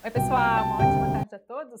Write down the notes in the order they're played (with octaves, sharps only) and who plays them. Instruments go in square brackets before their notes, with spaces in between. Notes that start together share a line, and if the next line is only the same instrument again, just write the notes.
[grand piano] C2 B2 G3 G5
G5
A5
E1 D2 C3 G3 G5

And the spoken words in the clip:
Oi, pessoal, uma ótima tarde a todos.